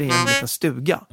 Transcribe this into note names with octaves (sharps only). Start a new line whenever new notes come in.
F3
C#4